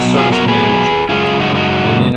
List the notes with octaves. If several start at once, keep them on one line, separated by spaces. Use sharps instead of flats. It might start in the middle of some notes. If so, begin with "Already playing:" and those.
Already playing: B2 F#3
F4 G#4
F#4 A#4
G#4 B4
F#2 C#3 G#3 F4 G#4
D#4 F#4
D#4 F#4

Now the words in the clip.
service manager. And in